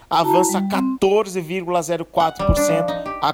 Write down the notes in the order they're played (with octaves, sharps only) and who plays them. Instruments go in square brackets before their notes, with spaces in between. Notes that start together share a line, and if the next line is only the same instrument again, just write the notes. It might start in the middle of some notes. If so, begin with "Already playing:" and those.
[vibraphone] E4 F#4 A5 A#5
G3
C4
[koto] F#5
G3
D4
F3
D#4
G4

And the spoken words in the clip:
avança 14,04% a